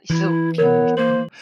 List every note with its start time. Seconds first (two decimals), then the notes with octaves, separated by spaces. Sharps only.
0.10 E3 E4
0.58 B3 A#4 C#5
0.97 A#3 C5 F#7